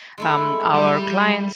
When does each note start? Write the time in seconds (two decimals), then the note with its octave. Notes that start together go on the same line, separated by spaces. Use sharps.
0.18 G#3 A3 E4
0.74 G3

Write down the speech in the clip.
um, our clients